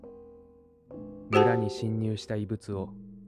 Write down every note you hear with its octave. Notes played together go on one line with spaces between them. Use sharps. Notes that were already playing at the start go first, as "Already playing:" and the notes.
F#4 G4 C5 F#5 A5